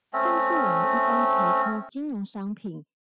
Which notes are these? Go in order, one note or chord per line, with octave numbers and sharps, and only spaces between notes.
A3 C4 C#4